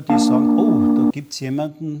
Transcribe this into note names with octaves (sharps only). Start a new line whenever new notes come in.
A#3 D4